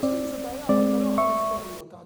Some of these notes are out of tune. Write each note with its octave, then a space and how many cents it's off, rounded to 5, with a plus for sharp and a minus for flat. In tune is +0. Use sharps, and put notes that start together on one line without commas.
C4 +25 D5 +0
G#3 +0 C4 +0 D5 +0
E5 +0 C#6 -5